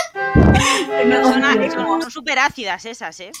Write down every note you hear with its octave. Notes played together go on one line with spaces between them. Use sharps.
G4 C5
C#4
G#4 E5
C4 A4
E4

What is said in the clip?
No, son, son, son súper ácidas esas, ¿eh?